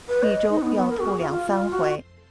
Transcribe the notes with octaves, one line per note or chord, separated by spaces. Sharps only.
B4
D#5
D#4
B3
B3
A#4
F#4
G#4
F4
F4
F4
F#4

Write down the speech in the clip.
一周要吐两三回。